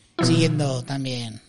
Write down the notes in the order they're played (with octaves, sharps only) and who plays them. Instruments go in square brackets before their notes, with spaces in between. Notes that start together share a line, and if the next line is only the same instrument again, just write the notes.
[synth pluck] B2 F3 E4